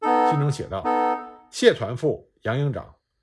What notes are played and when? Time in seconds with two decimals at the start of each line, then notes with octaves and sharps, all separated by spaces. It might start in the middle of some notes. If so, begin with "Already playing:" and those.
0.02 B3 D#4 A4
0.84 B3 D#4 A4